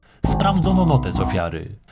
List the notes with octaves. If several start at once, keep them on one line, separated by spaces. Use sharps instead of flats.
G#1
B1
B1